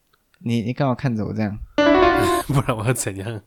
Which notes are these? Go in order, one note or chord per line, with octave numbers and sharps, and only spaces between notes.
D4
E4
F#4
F4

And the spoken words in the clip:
你你干嘛看着我这样？不然我要怎样？